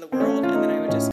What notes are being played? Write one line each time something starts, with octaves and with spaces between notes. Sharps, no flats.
C4
A3 C#4
F4
A3 D#4
A2 C#4